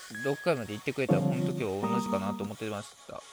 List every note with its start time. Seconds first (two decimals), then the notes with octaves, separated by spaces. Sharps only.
0.15 G#6
1.09 D3 F3 G3 C4 F4 C#5
1.83 G3 A#3 A#5 D#6